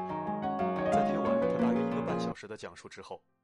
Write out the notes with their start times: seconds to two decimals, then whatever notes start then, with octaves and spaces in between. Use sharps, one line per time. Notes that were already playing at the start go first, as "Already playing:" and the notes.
Already playing: F#2 G#5
0.09 D#3 A#5
0.26 G#3 G#5
0.42 C#4 F#5
0.59 F#2 F5
0.76 D#3 C#5
0.86 D#5
0.92 G#3 F5
1.09 C#4
1.25 A#2 C#5
1.41 F3 B4
1.59 A#3 B4
1.75 F4 G#4
1.91 A#2
2.08 F3 G#4